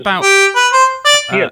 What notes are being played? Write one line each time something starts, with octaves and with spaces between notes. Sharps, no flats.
G4
B4
C5
D5